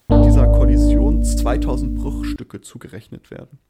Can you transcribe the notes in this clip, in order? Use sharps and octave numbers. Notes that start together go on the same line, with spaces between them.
G#1 A#3 D4